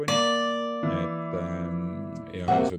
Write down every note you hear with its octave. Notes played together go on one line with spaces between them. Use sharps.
A#3 D5
E3
C3 A#3 F#4 E5 F#5